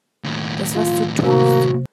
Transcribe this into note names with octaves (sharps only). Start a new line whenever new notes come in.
D#2 A2
F4
C3 A#3 F#4